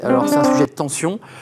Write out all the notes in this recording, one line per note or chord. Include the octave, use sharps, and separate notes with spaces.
C4
D4
D4
C4